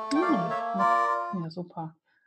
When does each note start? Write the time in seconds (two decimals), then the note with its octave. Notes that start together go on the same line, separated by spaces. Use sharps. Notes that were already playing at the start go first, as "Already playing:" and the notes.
Already playing: A3
0.15 G5
0.21 A#3 D5 F5
0.50 A#3 C#5 E5
0.79 F4 A#4 D5
1.08 F4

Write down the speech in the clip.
Oh, ja, mal gucken. Ja, super.